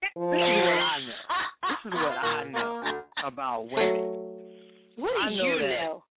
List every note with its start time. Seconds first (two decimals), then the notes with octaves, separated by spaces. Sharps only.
0.17 F3
1.95 B3
2.10 F4
2.22 A#2
2.54 A#3
2.82 D2
3.77 F#3 A3